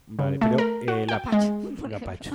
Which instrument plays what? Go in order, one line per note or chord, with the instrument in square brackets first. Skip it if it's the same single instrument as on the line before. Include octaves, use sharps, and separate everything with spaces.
[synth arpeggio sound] C#3
A3
A#4
F#4
G5
G#3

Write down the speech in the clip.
Vale, pero eh, la por Gazpacho.